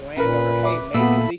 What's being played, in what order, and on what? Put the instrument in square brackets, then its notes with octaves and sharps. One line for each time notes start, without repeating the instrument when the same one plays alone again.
[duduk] A#2 [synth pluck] C#4 A#4 [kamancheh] B4
[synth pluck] E5 B5 D6
[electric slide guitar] A#2 [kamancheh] A3 B5 [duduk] B3 [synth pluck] E6